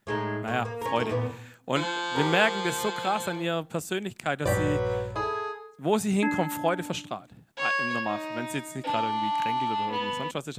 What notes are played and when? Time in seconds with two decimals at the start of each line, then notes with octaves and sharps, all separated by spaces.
0.07 A2 G#3 D#4
0.48 A2
0.65 A#3
0.81 C#4 A#4
0.96 D#3 A3
1.09 E2 A#2 B3
1.76 F3
2.15 G4 A#4
4.46 A#1 G2 F#3 C#4 G4 B4 D5
5.16 E4 G#4 A4
6.23 D4
7.57 C#5
8.06 D#4
8.84 D4
9.90 B3